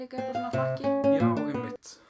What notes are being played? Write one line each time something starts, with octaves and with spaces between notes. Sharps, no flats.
C4
F5
C3
C#4
C#4
A#2
D4
B3